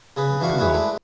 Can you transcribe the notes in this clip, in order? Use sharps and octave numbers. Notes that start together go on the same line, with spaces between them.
C#3 G#4 B4
E3 D4 F#4 F5 C#6
E4 F#4 G#4 B4
G#3 A3 D4 E4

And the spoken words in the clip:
genau.